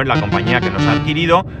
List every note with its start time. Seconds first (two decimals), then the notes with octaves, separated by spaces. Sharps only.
0.15 D#3
0.32 F3
0.47 F3
0.62 F#3
0.78 D3